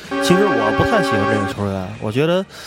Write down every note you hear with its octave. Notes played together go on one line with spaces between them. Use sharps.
C#4 G4